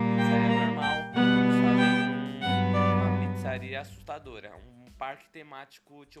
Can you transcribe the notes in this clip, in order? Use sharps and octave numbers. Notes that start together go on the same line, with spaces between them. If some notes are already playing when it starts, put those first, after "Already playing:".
Already playing: A#2 G3 A#3
G5
A#5
G5
B2 G3 B3 F#5
G5
G2 F#3 B3 F#5
D5